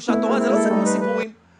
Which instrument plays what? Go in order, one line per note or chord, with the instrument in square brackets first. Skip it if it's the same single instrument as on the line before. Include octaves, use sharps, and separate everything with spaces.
[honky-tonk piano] A3 B3 [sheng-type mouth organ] E4
[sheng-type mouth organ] C4
[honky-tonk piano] G#3 A#3
[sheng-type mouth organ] E4
[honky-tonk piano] G#3 A#3
[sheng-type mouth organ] A4
[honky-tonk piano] G#3
[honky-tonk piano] G3 A3 [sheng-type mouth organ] D#4
[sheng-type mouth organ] B4
B4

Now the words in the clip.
שהתורה זה לא ספר סיפורים,